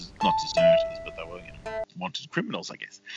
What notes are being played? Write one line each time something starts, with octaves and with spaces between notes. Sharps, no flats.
A5
E5
A3